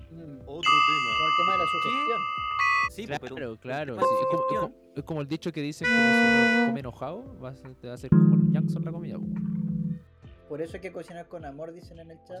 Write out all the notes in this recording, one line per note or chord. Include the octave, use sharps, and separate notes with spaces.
D6 D#6 C7 E7 F#7
C#6 B6 D#7
C5
A#3 B4
D#3 F3 G#3